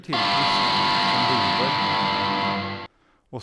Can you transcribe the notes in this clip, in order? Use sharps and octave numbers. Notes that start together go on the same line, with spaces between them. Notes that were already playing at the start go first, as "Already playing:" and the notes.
G2 F4